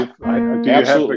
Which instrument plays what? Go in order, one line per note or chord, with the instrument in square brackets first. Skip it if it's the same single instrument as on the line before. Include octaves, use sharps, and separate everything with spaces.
[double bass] A#3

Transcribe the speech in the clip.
You, do you Absolutely.